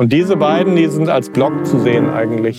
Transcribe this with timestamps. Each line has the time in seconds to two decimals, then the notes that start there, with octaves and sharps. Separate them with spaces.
0.19 G#3
0.29 G3
0.38 F3
0.47 D#3 G3
1.33 D3
1.44 D#3
1.54 D3 F3
1.65 D#3 G3
1.76 D3 F3
1.88 C3 D#3
1.94 D3
1.99 C3 D#3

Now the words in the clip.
Und diese beiden, die sind als Block zu sehen eigentlich.